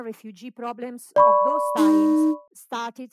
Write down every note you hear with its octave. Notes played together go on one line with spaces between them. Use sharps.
D5 B5 C#6
D#4